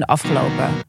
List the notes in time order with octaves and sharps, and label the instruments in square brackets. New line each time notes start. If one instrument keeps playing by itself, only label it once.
[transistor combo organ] B2 F#3 A#3 [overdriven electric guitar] D#3